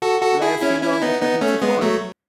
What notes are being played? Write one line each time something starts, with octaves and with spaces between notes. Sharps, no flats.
F#4 A4
F#4 A4
E4 G#4
C#4 E4
C#4 E4
E4
B3 D#4
B3 D#4
A3 C#4
G#3 B3
F#3 A3